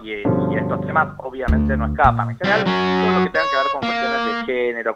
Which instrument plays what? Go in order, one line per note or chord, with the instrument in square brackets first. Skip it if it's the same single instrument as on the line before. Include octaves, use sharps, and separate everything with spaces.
[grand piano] G2 B2 D3 F3 C#4
[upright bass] D2
A#2
[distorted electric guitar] G3 C4
F#3 C#4
C#5
A#3